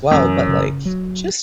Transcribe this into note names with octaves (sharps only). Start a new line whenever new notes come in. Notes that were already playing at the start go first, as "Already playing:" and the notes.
F#2 E3
C#3
F#3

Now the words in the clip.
well, but like just